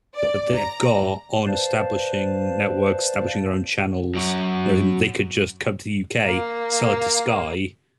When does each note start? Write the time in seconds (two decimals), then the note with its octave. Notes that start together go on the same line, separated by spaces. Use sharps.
0.15 D5
0.55 A#5
1.47 B4 C5 D5 F5 A5
4.15 F#2 F#3
6.25 A#3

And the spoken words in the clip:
that they've got on establishing networks, establishing their own channels and everything. They could just come to the UK, sell it to Sky,